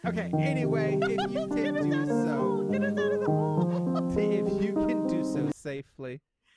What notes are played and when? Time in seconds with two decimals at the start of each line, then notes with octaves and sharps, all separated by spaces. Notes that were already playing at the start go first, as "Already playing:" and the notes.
0.04 F2
0.33 D#3
0.63 C3
0.92 G3
1.22 G4
1.51 D4
1.80 D3
2.10 A#3
2.39 G3
2.69 G#2
2.98 G#3
3.27 D#3
3.57 F3
3.86 C4
4.16 G#3
4.46 G3
4.76 D#4
5.05 C4
5.34 D3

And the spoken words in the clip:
Okay. Anyway, if you can do so, get us out of the hole. if you can do so safely,